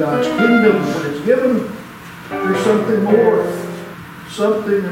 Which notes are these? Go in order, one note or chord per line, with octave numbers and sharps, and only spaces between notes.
B3
D#4
F5
F5
D3
D4 G4 F#5
B2 G3 A3 B3
F3 G3 G#3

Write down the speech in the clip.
God's kingdom when it's given, there's something more, something